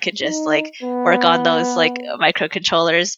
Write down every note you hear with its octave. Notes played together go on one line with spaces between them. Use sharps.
D#4
B3